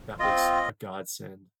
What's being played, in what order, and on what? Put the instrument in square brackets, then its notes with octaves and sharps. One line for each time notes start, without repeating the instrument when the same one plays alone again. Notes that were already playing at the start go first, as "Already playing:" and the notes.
[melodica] C4 F4 D#5